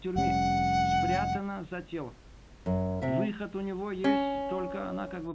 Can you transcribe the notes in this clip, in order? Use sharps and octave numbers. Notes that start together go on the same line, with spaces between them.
F1 G3 C#4 F#5
F#2
C3 E5
C#4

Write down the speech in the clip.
тюрьме, спрятана за телом. Выход у него есть, только она как бы